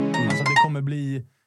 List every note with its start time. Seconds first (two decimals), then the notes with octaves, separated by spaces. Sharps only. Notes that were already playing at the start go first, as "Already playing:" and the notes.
Already playing: C#3 E3 G#3 C#4
0.14 A#5
0.30 B5
0.46 C6
0.56 A#5